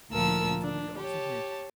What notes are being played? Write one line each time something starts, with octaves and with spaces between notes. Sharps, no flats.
D2 A#2 F3 A#4 A5 E6
D4
G4 C#5 A5